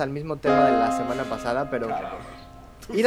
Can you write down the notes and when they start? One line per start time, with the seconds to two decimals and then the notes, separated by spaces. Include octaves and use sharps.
0.46 C4 G#4 D#5 F5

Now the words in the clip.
al mismo tema de la semana pasada, pero ir